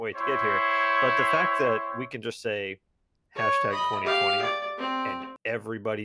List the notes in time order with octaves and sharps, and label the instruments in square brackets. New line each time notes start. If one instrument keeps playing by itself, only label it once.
[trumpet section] C4 E4 C5 C#5
[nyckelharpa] C#5
D#5 B5
G4 F5
D5
C4